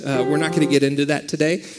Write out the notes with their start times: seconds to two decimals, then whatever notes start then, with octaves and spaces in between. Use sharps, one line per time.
0.14 F3 G4
0.49 F3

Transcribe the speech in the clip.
Uh, we're not going to get into that today.